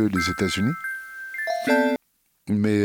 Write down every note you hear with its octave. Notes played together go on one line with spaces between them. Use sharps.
E6 G6 C7
G6
A6 C7
E5 F5
B3 C4 A4 D5 A5 G6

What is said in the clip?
les États-Unis. Mais